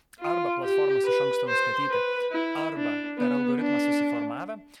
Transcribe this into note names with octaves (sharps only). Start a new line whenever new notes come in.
F4
G4
B4
C5
B4
E4
D4
B3
D4